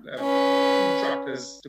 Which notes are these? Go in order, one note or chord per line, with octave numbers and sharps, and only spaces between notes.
C#4 B4